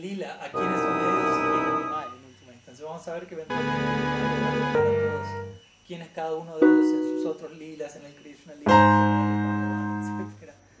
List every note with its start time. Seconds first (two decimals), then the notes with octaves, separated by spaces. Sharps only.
0.54 C2 F#2 B2 D#4 E4 D#6
3.50 D2 A2 D3 A3 B3 G#4
4.75 G2 E3 A#4
6.62 D#4 F#4 B4
8.66 G#2 C5 A#5